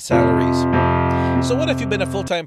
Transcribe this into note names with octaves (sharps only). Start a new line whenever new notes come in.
F2 C3 F3
F2 C3 F3
C3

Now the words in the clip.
salaries. So, what if you've been a full time